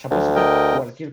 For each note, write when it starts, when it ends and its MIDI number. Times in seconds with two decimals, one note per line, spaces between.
0.11 0.77 38
0.36 0.77 70
0.36 0.77 75
0.36 0.77 79